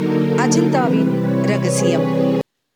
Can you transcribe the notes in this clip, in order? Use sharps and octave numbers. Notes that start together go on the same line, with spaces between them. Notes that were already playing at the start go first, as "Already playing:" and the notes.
Already playing: D3 F#3 A#3 D#4 A4 A#4
C3 E3 G3 C4 B4
C#5
G#4